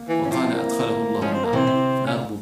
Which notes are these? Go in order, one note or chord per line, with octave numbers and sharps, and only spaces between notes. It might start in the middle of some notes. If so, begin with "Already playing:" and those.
Already playing: A#3
E3
C#4
F3 C4 E4
A#3
F3 G#3 C#4
C4
A#3
C3 E3 C4
C3
C#4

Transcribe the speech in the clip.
wa qaala adkhalahu llahu naar naar buu